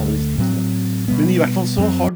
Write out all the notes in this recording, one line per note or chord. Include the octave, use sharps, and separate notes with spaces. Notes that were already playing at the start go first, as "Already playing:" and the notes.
Already playing: D2 D3 A3
A2 F#3 C4
B2 G3 B3
F#2 F#3 C4